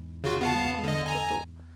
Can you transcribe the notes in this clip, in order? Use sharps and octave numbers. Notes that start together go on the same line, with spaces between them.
C#3 F4 F#4
B3 F5 A5
D3 D#5
G#5 A#5